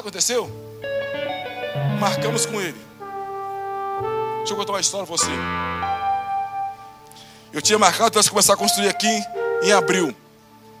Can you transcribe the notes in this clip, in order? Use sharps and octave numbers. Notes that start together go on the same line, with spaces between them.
C#5
C#5
D4
F#5
B4
D5
C#3
G#3
C#5
D3
A#4
G4
A4
F2 B4 D6
G5
F5
G4 A#4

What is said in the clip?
o que aconteceu? Marcamos com ele. Deixa eu contar uma história para você. Eu tinha marcado para começar a construir aqui em abril.